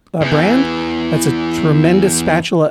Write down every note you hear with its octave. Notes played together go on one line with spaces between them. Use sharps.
E2 E3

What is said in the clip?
uh, brand. That's a tremendous spatula